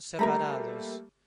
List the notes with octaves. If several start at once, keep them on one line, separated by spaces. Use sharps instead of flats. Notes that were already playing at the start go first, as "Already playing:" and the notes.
G3 A3 A#3 A#4 A#5 B5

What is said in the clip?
separados